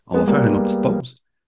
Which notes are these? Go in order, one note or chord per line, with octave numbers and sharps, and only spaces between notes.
G#3 B3
G3 A#3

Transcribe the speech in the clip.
On va faire une autre petite pause.